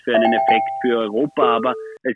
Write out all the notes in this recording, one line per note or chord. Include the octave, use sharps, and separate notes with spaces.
E5
G5
G5
G5
A4